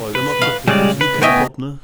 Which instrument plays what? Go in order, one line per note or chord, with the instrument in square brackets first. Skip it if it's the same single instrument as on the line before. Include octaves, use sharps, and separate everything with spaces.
[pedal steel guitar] B4
[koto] F5
[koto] C#3 [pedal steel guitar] G3 G#3 D5
[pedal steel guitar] B4
[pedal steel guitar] B3 G5 G#5 [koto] C#5 D#5 E5